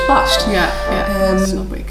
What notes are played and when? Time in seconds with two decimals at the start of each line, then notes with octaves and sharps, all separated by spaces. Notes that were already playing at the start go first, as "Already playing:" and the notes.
Already playing: C5
0.31 E5
0.36 F2 D3 F3 A3 D5
0.84 F2 D3 F3 A3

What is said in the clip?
past? Ja, ja, Ehm, dat snap ik.